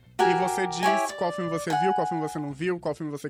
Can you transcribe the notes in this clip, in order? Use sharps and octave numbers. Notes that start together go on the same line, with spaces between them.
F#4 G4 A#4 G#5
E4 G4 C#5 G#5
D5
F#5 G#5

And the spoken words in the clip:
E você diz qual filme você viu, qual filme você não viu, qual filme você